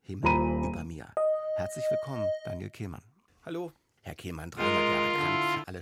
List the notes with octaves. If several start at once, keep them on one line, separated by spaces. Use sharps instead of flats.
D#1 A#2 C5 A#5 B5 D#7
D#5
G#3 F4 A#4
D3 E4